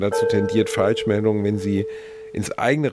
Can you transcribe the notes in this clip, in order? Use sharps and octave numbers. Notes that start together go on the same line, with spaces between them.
A4 A#4 C#5 A5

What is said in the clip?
dazu tendiert, Falschmeldungen, wenn sie ins eigene